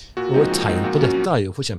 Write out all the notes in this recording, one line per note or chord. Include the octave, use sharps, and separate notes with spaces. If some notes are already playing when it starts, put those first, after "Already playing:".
A#2 F#4
F3 G#3 C4 D#4
A#2
F3 G#3 C4 D#4
A#2 F#4
F#3 C#4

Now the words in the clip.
Og et tegn på dette er jo f.eks.